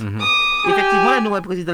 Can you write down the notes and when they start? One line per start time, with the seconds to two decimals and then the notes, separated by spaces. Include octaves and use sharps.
0.20 D6 D#6
0.66 G4 G#5